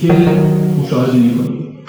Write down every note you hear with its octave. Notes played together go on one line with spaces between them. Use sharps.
D#3 F#3
D#3 F#3